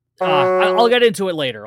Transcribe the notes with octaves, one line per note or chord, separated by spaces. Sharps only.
F#3